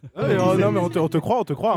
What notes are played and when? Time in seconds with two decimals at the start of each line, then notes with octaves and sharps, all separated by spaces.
0.22 C#3
0.30 A#2
0.39 E4
0.48 D#3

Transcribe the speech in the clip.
Mais, oh, non, mais on te, on te croit, on te croit.